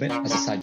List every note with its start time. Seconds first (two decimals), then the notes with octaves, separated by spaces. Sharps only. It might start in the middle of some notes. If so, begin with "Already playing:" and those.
Already playing: C#4
0.09 A#2
0.30 A2